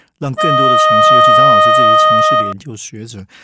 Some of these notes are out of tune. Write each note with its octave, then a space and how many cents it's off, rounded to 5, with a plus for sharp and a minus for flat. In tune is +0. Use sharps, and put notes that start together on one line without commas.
D#5 -5